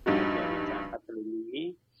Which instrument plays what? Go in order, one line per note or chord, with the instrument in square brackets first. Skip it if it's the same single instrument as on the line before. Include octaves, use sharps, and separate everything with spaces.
[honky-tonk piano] A#1 G2 D#4 F#4